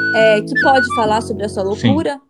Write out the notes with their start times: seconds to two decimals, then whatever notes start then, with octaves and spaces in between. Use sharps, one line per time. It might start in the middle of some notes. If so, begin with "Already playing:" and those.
Already playing: A1 A2 E3 A3 F#6
0.17 A1 A2 E3 A3
0.56 A6
0.61 F#1 F#2 F#3 F#6
0.75 F#6
0.90 D6
1.04 F#1 F#2 F#3